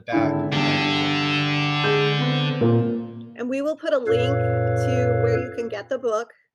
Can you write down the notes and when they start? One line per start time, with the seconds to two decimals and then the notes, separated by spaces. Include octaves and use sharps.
0.12 G#1 D3 E4
0.53 E2 G2 D3
1.84 G#3 G6
2.19 B3 C4
2.61 A#2
4.07 F#2 A#2 A4 B4 C#5 F5